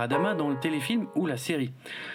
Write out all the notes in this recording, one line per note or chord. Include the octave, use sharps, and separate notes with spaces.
G#4 A#4 C#5 G#5 A#5 B5